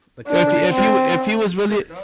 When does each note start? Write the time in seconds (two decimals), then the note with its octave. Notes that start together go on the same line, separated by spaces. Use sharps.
0.28 D4
0.73 C4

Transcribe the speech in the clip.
The If he, Kaepernick if he if he was really